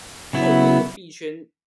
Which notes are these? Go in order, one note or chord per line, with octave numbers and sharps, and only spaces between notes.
C#3 F#3 B3 E4